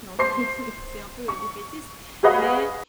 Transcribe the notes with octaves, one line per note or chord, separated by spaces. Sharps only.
C5 C6 C7
C#6
F#4 G#4 B4 D#5 F5 F#5